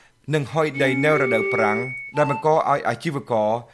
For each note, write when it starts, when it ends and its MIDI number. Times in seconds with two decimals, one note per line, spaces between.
0.75 1.13 61
0.75 2.08 97
1.13 1.80 67
2.14 2.39 81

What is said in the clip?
និងហុយដីនៅរដូវប្រាំងដែលបង្កឲ្យអាជីវករ